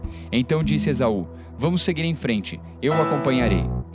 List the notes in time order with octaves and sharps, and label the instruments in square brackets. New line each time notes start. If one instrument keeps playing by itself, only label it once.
[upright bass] E4
E3 G#3
[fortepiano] A2 E3 E5
[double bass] B1